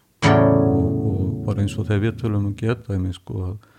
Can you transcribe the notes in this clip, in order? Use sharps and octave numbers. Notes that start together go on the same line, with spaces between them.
E2 A2 C#3 F#3 C#5 D5